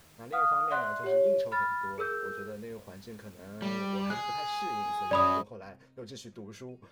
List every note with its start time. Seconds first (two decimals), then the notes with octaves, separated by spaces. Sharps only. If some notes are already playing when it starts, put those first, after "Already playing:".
0.32 F5 F#5 D#6 F6
0.71 D5 E5 F#5 C6 F#6
1.03 G4 C#5
1.52 B5 F6 A6
1.98 G#4 A#4 E6 G6
3.62 G3
4.10 G#4 F#6
5.11 F#2 F#3 D5 B5 D#6